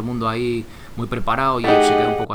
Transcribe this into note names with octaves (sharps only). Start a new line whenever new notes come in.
A3 D#4 G4 G#4 D#5 F#5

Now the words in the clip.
el mundo ahí muy preparado y se queda un poco